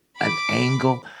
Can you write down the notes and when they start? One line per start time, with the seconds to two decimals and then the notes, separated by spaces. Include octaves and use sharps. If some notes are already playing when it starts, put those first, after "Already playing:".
0.17 B5 D6